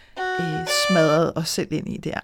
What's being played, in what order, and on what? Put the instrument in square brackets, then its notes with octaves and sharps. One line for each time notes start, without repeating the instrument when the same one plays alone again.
[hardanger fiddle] F#4
D5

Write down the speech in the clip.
øh, smadret os selv ind i der.